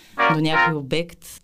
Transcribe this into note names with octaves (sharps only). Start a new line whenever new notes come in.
A#3 C#4 F#4 A#4 D5
C4 F4 A#4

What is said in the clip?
до някой обект.